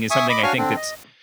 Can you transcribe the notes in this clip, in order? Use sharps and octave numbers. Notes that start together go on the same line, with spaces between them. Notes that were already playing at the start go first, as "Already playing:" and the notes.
E5 G#5 C#6 D#6
D#5 B5 D6
D4 F#4 C#5 F5 G#5 C#6
D3 C4 D4
D#5